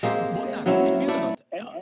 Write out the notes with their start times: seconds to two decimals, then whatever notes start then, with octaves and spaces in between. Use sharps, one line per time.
0.03 G#3 A#3 C4 G4
0.66 F#3 C4 C#4 E4
1.08 A3 E4 D5